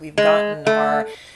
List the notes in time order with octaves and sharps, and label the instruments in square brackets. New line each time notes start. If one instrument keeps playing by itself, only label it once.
[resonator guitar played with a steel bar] G#3
A3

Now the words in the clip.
we've gotten are